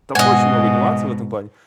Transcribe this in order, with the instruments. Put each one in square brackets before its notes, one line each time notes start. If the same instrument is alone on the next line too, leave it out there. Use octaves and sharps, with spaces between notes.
[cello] G#2 B2 [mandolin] D#5 G#5 [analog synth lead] F#5